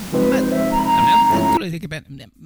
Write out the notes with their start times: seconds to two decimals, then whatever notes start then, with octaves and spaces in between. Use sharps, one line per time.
0.12 C3 F3 G#3 C4 D#4 B4
0.32 C5
0.51 E5
0.71 A#5
0.79 B5
0.85 A#5
1.29 G#2 F3 A3 C#4 E4 A#5